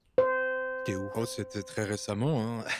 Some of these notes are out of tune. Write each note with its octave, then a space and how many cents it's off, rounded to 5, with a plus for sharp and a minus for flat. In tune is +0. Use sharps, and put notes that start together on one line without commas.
C5 -20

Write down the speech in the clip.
C'était où? Oh, c'était très récemment. Hein.